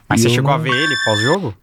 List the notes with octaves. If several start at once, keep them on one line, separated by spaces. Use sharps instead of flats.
C#6 G6 A6